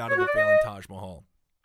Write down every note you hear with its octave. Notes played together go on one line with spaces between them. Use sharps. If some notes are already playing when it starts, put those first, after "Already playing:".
C#5
F#4
D5
D#5